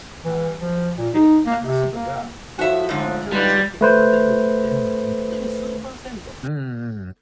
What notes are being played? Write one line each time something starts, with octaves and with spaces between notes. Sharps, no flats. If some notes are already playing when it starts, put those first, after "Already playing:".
E3
F3
A#2
D#4
A#3
C3
A#3
A2 F3 F#4 E5
G#2 D3
G3 D#4 F4 B4
A3 B4 C5